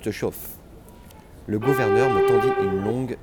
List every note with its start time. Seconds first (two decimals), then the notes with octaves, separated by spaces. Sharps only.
1.63 G4